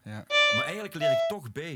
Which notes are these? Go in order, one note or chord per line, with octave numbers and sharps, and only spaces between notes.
D5
E5